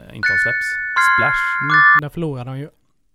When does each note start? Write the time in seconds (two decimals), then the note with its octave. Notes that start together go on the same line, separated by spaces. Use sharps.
0.23 F#6 A6 C#7
0.96 C6 F6 G#6 C7
1.70 D6 F#6 A6